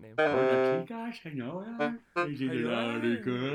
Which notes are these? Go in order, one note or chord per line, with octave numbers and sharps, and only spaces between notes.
D#3
D3
C3
D3
F3